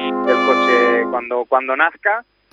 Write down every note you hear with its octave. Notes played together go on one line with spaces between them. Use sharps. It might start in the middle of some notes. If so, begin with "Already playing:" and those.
Already playing: G#3 C4 F4
D5